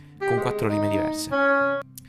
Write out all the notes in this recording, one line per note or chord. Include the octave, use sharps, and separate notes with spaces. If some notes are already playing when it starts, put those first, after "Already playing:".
G4
G#3
D#4
C#4